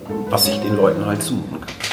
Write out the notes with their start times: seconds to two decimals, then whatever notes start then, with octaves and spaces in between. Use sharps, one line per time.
0.09 G#2 A4
0.27 B4
0.44 G#2 C#5
0.61 C5
0.80 E3